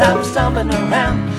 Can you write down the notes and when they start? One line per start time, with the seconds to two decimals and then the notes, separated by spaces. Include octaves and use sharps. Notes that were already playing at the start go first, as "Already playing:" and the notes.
0.01 C#5
0.08 F4
0.15 G#4